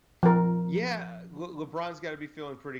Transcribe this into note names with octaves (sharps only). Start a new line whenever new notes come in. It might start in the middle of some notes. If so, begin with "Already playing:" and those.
F3 A#4